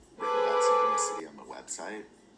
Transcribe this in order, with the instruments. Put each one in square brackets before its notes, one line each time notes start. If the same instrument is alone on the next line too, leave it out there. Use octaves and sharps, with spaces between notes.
[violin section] G#4 B4 C5 [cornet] A4 [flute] D6